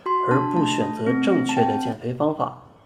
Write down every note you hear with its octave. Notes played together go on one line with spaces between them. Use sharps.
F#4 C6
D4 A5
A3 A5
A3
C4
C4
A5
C4 G5